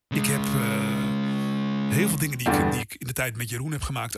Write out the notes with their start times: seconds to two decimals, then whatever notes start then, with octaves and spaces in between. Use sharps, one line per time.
0.12 C#3 G#3
2.46 E2 G2 D3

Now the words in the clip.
Ik heb eh, heel veel dingen die ik, die ik in de tijd met Jeroen heb gemaakt...